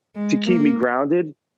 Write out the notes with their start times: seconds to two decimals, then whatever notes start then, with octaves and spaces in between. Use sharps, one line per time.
0.16 G#3
0.46 A#3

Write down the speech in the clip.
to keep me grounded